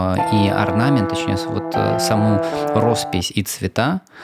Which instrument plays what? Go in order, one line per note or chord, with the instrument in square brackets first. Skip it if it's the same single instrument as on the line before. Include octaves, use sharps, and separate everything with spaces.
[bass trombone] E3 [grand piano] F5 A5
[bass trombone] F3 [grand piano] E5 G5
[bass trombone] E3
D3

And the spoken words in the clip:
и орнамент, точнее, вот э, саму роспись и цвета,